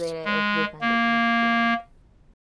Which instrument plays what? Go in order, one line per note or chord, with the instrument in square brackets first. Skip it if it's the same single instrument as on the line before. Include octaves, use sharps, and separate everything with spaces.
[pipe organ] G#3
A#3